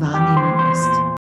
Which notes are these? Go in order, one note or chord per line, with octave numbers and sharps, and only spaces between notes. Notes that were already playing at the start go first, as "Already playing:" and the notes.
Already playing: F2
G3 G4
E3 C5
E2 C5
A#2